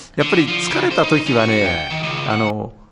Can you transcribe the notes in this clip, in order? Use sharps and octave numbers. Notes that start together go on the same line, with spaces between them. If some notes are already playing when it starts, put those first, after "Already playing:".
D3
F3
C#3
C5
D#4
C#4
F#4
G5
D#3
C#2
F#5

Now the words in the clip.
やっぱり疲れた時はね、え。あの